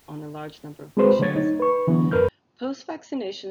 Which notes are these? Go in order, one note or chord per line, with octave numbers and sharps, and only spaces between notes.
G#3 C4 F#4 G#4 B4 C5
D3 F#3 A3 C#5 G#6 A6
D#4
B4 C#6
D3 E3 F#3 B3
F#2 A#4 B4 F6 G6